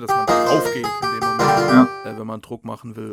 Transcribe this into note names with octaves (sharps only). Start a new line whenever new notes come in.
G4
F3 A#3 D#4 G#4
C5
A#4
G#4
G4
G4
D3 G3 A#3 F4
G4
F4
G4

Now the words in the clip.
dass man drauf geht in dem Moment, ja. äh, wenn man Druck machen will.